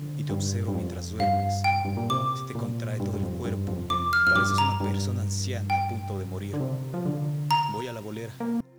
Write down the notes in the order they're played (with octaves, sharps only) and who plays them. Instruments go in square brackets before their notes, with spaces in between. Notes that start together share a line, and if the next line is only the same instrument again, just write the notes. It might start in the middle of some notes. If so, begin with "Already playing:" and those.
Already playing: [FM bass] D3
G2
G2
F2
[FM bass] G2 [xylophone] F5
[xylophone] G5
[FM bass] G2
A#2
[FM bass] C3 [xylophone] D6
[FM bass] A#2
G2
G2
F2
G2
F2
[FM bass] F2 [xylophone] D6
[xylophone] F6
[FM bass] F2 [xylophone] F6
[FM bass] G2 [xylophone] D6
[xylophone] A#5
[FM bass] G2
[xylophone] G5
[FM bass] D3
C3
F3
D3
[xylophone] A#5
[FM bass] A#3